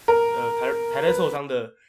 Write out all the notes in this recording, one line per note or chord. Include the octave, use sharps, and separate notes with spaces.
A#4
B4